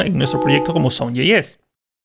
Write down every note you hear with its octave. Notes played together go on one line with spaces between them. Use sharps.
D#4 F#4 B4 G#5 A5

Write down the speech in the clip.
en nuestro proyecto como Zone.js.